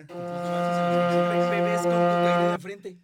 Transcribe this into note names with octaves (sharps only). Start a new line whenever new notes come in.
F3
F3